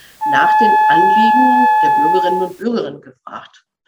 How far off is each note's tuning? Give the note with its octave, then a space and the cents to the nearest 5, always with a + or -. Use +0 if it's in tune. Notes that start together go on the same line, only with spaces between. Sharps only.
A5 -40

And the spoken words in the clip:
nach den Anliegen der Bürgerinnen und Bürger gefragt.